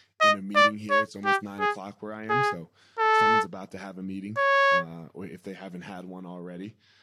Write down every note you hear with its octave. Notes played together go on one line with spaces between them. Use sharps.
D#5
D5
C#5
G4
G#4
G#4
A4
C#5